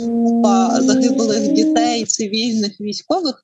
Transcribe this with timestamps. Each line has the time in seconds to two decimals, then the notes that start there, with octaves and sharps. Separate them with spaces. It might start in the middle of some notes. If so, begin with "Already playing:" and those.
Already playing: A#3
0.66 C4
1.06 C#4
1.47 D#4